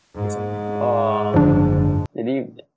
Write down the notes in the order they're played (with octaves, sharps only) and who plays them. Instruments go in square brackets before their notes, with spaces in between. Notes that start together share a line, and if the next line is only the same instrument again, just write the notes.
[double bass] G#2
[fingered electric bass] F#1 D3 [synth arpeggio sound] F3 D4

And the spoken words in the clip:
biasanya. Oh, jadi